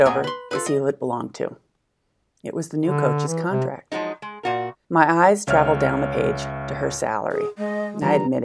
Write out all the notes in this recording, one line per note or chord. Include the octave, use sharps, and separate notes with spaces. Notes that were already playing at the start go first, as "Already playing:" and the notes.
E2 A#2 G#3 G#4 G#5 A#5
B4 C6
F4 A4 B4
D#5
D3
E3
C3
F3 F#3 G#3 D#4
G#3
A#2 F#4 A#4
C#2 C#5 E5 F6
G#4
G#3 D#5
G2 D3 E3 G3 F4 A#5